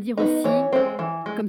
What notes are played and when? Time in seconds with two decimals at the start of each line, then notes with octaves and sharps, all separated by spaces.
0.17 B3 D#4
0.44 E3 C#5
0.73 G#3 C4
0.99 E3
1.26 G#3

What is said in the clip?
dire aussi, comme